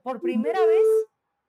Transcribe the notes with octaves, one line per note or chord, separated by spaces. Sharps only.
F4
A3
A#4
A4